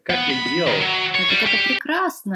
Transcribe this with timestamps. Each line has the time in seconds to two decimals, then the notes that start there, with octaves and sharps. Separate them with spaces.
0.10 B3
0.31 B5
0.68 D#3
0.82 F#3
1.15 C#5
1.30 G3
1.47 G4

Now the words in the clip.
Как я делал? Ну, так это прекрасно.